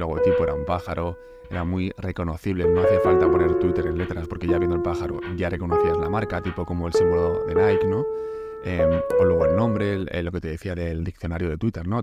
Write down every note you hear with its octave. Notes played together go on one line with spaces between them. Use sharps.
B4
A4
C#5
F#4
F4
F4
G#4
A4
A4
C#5
B4
C#5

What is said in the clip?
logotipo era un pájaro, era muy reconocible, no hacía falta poner Twitter en letras porque ya viendo el pájaro ya reconocías la marca, tipo como el símbolo de Nike, ¿no? Em, o luego el nombre, lo que te decía del diccionario de Twitter, ¿no?